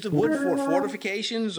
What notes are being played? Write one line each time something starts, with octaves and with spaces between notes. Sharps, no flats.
D3
D#4
C#4